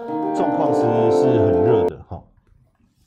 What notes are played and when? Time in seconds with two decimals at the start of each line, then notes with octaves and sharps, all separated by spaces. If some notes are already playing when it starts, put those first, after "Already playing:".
Already playing: A#3
0.08 D#3
0.22 G4
0.37 D4
0.52 C4
0.66 D3
0.81 F3
0.95 A3
1.10 C4
1.23 A3
1.39 A3
1.53 F3
1.68 A#3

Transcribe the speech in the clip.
状况是是很热的哈。